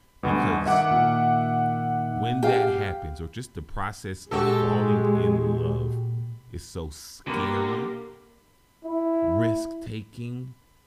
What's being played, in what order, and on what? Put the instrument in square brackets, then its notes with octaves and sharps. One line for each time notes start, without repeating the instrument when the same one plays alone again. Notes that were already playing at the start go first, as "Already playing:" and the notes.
[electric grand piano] D2 B2 [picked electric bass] G2
[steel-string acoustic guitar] D#3 [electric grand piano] E5 F#5 D6
[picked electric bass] A#2
[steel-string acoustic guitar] G4 F5
[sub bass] A#2 [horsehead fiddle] G#3 [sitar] F#4 G4 A4
[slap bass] B2 [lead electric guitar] D3 [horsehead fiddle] A#3 A#4 [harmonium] G4
[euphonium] E4